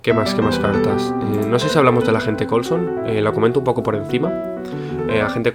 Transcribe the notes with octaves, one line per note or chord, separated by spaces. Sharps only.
B2 E5
G3 D5
E2 C5
B4
G3
B4
B2 A4
B2 G4
C4
G3
A3
A3
C5
B2 B4
C4 A4
B2 B4
A4
A3 B4
C4
C4
C4 F#4
A4
C4
F#4
A2 E4
F#4
E3
E3 F#4
E3
C4
A3
D3 E4
B3 F#4
F#3 E4
F#3
B3 F#4
D3
E2 F#4
A4
B3 C5
C4 D5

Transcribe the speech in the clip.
¿Qué más? ¿Qué más cartas? no sé si hablamos del agente Colson. la comento un poco por encima. agente